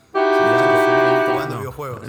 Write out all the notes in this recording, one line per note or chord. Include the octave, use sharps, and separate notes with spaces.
D#4 E4 F#4 G4